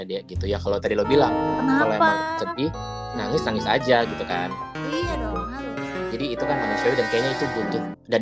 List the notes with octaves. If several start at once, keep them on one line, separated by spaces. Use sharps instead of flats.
G#1 D#3 A4 A#4
A#4 G#5
G#4 B4 C#5 F#5
B3
A1 E2 F#4
G#4 B4
D#5
D#2
C3
C6
D#3
C5
D#4
D#6
C#4
C#3
F#3
B2 D#3 C#4 D#4 G4 B4 D5
B2 F3 G6
F2 F3 G3 G#3 B3 D4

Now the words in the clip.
ya dia gitu ya. Kalau tadi lo bilang kalau emang sedih nangis nangis aja gitu kan. iya dong harus. Jadi itu kan manusiawi dan kayaknya itu butuh dan